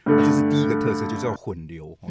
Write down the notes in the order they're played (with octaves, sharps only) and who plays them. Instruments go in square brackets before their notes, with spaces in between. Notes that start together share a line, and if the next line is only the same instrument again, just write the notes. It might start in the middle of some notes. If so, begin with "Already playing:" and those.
[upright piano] G2 D3 A3